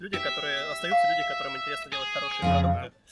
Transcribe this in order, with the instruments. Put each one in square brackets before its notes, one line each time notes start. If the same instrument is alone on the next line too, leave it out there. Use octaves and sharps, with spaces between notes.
[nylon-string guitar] G4 [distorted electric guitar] E5
[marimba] F5
[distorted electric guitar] G#4
[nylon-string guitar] F2 A2 C#3